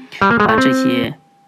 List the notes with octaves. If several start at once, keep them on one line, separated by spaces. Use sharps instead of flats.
G3
A#3
G#3
A3
C4